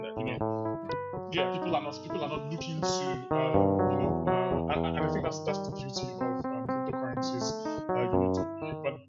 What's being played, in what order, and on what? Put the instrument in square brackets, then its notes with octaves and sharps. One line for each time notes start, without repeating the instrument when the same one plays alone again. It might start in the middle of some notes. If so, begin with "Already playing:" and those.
Already playing: [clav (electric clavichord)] A3
A2
A2
E4
B4
F#3
F#3
D#4
A4
E4
A3
C4
F#3
F#4
D#3
G2
F#3
E2
F#3
E2
E2
D#3
D#3
G3
G3
F#3
C4
C4
C4
C4
C4
A3
D#4
F#3
F#2
E4
D#3